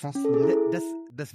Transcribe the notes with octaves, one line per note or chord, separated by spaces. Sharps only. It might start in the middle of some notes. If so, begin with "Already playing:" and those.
C#4
A4
G#4
E4